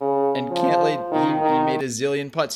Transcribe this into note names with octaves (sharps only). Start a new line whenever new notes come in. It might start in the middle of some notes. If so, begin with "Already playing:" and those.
Already playing: C#3
F3
D#3
D#3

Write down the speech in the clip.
and Cantlay, he he made a zillion putts.